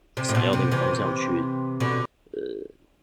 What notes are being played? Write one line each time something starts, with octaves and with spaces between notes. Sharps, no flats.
C3
A2
B2
C3
C3 E3
B2 D3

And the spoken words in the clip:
想要那个方向去呃